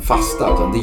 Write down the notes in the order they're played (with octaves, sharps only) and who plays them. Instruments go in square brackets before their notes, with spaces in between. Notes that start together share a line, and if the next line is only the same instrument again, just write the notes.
[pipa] C4 C6 C#6 [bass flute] E4
[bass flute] A#4
[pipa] D#3 F3 B5 [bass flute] C4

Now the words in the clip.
fasta utan det är